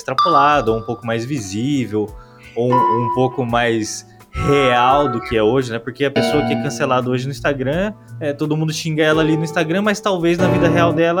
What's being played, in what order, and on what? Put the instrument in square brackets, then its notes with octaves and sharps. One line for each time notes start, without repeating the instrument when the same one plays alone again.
[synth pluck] D6
[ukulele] F4 B5
[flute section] F#4 C5 E6
[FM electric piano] A#2 E4 F#5 G5 F6
A#2
[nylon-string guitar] G4 A4
F#2 B2 D3 G3 D4 F#4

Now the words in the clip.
extrapolada, ou um pouco mais visível, ou um, um pouco mais real do que é hoje, né? Porque a pessoa que é cancelada hoje no Instagram, é, todo mundo xinga ela ali no Instagram, mas talvez na vida real dela